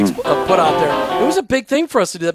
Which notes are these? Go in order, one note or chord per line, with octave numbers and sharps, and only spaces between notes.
C4 E4 G4 B4
F#3 A#3 C#4 D#4 G4
C3 F3 G3 C4 D4
C4 C#4 D#4 G#4 C5 E5
F3 F#4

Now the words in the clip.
exp- uh, put out there it was a big thing for us to do that